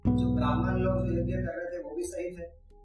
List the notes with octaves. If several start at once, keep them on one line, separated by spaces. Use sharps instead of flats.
B1 G#2 B3